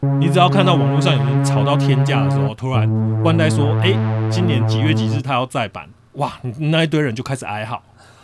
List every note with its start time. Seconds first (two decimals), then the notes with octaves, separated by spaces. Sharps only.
0.03 C#3
2.74 A2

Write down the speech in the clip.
你只要看到网络上有人炒到天价的时候，突然万代说：“诶，今年几月几日他要再版。”哇，那一堆人就开始哀嚎。